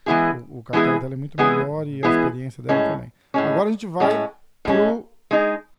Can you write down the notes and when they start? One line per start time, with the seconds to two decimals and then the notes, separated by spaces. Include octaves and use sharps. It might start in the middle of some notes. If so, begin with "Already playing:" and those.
0.06 E3 G#3 B3 E4 G#4
0.73 E3 G#3 B3 E4 G#4
1.38 E3 G#3 B3 E4 G#4
2.03 E3 G#3 B3 E4 G#4
2.69 A2 G#3 C#4
3.34 A2 G#3 C#4
4.00 A2 G#3 C#4
4.65 A2 G#3 C#4
5.31 G#3 D#4 G#4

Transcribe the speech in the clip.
o, o cartel dela é muito melhor e a experiência dela também. Agora a gente vai pro